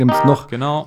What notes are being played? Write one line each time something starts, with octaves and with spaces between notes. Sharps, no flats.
D#4 G4 A#4